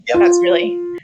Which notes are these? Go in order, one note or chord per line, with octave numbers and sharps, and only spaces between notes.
F4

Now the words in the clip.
Yep. That's really,